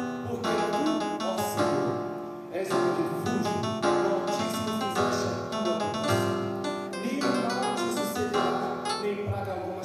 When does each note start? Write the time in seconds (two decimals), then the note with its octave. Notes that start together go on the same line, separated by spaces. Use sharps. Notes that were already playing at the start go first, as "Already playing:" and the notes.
Already playing: E2 C3 B3
0.44 F2 E3 A3
0.58 G#3
0.73 G#3
0.86 A3
1.01 G#3
1.20 A3
1.38 G#3
1.58 D2 D3 F3
2.71 D2 C3 F3
3.26 B3
3.45 G#3
3.63 A3
3.83 F2 D3 F3 G#3
4.28 G#3
4.39 A3
4.54 A3
4.67 A3
4.81 C4
4.96 E2 B2 B3
5.52 A3
5.65 A3
5.80 G#3
5.94 A3
6.04 D4
6.08 C2 C3 F3 C4
6.64 D4
6.93 C5
7.21 C2 B2 B4
7.34 C5
7.50 B4
7.63 G#4
7.77 F4
7.97 D4
8.16 B3
8.34 E2 B2 C4
8.85 G#4
8.90 A4